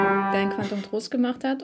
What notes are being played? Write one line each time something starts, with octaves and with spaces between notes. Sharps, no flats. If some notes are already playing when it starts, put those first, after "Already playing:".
Already playing: G3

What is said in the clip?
der ein Quantum Trost gemacht hat.